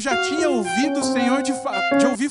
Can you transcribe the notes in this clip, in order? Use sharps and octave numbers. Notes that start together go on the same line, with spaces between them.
F#4 F5
F4
G5
C#4
C4
F#5
F5
C#4